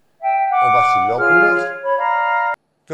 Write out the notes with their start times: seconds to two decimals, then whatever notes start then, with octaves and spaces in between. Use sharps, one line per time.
0.20 E5 G5
0.50 F#5 D6
1.17 F4 G#4 C#5 F6
1.53 C#5
1.82 C#5 B5
1.97 D5 F5 A#5 B5